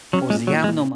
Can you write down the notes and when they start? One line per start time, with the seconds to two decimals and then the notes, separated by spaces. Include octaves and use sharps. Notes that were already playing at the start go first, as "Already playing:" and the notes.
0.13 F#3 C#4
0.30 A#2 G#3
0.47 A#2 F#3
0.64 A#2 G#3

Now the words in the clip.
po zjavnom